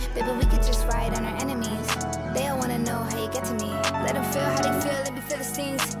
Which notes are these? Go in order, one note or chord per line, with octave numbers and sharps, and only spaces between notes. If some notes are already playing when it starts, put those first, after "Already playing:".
F#3 A5
A3
E4
F#3
F#3
A3
E4 F#5
F#3
F#3
A3
E4
F#3
C#3 E5
A5
G#3
F#5
D4
E5
C#3 F#5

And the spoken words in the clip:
Baby, we could just ride on our enemies. They all wanna know how you get to me. Let them feel how they feel, let me feel the stings.